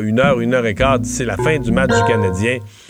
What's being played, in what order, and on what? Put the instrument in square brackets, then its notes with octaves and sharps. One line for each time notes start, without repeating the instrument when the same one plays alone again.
[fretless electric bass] F3 G#3 A#3
A1 A2 B3
[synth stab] B2
[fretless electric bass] D1 F#3
[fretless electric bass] G#2 [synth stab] A#3 A#4 C5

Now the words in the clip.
une heure, une heure et quart, d'ici la fin du match du Canadien,